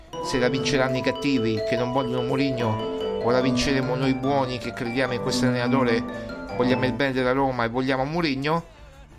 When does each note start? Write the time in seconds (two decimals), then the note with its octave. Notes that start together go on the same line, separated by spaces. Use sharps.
0.13 E3 B5
0.23 F3
0.32 E3 A4
0.40 D3
0.50 A2
0.55 B2 A4
0.68 C3
0.75 E5
0.95 B5
1.15 A4
1.37 A4
1.57 E5
1.77 B5
1.98 A4
2.18 A4
2.38 E5
2.53 G2
2.59 A2 B5
2.79 F2 A4
3.01 G2 A4
3.21 G2 E5
3.41 B2 D6
3.62 C3 D5
3.82 D3 F6
4.03 C3 G5
4.23 A2 D6
4.44 A2 D5
4.64 G2 F6
4.85 F2 G5
5.05 G2 D6
5.19 D3
5.26 C3 D5
5.33 B2
5.47 F6
5.61 B2
5.67 G5
5.88 A2 D6
5.99 G2
6.08 A2 D5
6.29 F2 F6
6.49 G2 G5
6.63 B2
6.70 A2 A5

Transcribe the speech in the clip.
se la vinceranno i cattivi che non vogliono Mourinho o la vinceremo noi buoni che crediamo in questo allenatore, vogliamo il bene della Roma e vogliamo Mourinho.